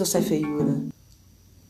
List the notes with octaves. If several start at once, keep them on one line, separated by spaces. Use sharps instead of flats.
G#3 A3 C4 E4 F#4 G4
G5 A5 C#6 F6 C#7 D7
D3 D#3 A3 A#3 C#4 E4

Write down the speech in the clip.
ou sai feiura?